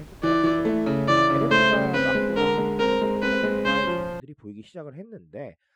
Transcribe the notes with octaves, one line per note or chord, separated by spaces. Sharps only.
E3 D5
E3
A3
C#3
E3 D5
C#3
A3 C5
C#3
C4 B4
G#3
D3 A#4
G#3
C4 A#4
G#3
C4 B4
G#3
C#4 C5
F3